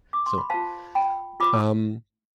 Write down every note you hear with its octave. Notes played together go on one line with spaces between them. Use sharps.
D6
C6
B5
F4 C5 F5 A5
G5 B5
F4 C5 B5 D6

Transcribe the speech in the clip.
So. Ähm,